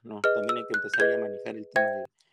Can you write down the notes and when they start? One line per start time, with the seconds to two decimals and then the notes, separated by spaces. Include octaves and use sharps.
0.24 G#4 B4 D#5 F6
0.49 E6
0.74 F#6
0.94 G6
1.00 G#4 B4 D#5 G#6
1.76 C5 E5 G5 G#6